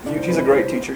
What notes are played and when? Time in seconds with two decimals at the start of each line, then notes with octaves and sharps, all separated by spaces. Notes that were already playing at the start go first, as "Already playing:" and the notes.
0.06 C2 D5
0.17 C5
0.28 C3 F3 G#3 B4
0.39 B4
0.51 C2 C5